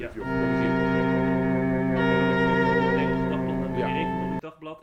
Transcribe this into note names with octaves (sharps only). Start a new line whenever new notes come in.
C3 F#3 A#4
A#4
C3 F#3 A4